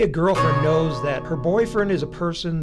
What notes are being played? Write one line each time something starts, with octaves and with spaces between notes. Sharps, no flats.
B2 D#3 C#5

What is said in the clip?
a girlfriend knows that her boyfriend is a person